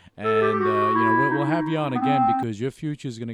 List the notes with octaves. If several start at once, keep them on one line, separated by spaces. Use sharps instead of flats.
A4
G4
G4
F#4
E4
D#4
E4
D#4
B3
C4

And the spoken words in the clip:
And, uh, you know, we'll, have you on again because your future is going to